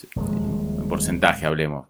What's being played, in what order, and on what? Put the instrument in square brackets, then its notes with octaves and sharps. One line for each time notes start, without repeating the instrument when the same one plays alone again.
[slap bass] D#1 F3 G#3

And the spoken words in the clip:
En, porcentaje hablemos.